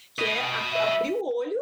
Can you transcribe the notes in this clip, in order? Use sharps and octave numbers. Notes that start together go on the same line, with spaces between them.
B4 D#5
E5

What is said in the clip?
Que é a, abrir o olho